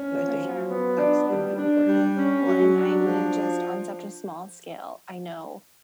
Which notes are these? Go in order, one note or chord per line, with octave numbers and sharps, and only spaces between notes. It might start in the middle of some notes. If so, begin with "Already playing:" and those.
Already playing: C#4
F3
F#3
B3
D4
G3
D4
G3
C#4
F#3
D4
F3